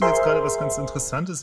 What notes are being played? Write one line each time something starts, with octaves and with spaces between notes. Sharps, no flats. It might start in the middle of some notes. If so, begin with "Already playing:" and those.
G#4 A#4 C5 E5 C6